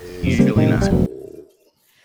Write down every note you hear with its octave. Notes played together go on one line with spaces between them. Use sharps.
F2 C3
C#3 G3 A#3 C4
A2 C3 D#3
A#1 G3
F1 D2 F#3 B3